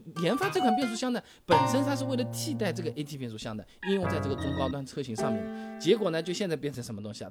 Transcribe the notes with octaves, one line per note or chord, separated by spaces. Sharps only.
G4
B2 D#3
F#5
F4
A#2 C4 D4 A#5
G#5 A#5
A#1 G2 C#3 E4
F2 D#4 A#6
A3 G4